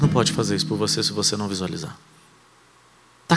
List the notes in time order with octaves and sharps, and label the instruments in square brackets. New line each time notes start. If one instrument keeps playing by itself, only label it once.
[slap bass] D#3 G3 A#3 C4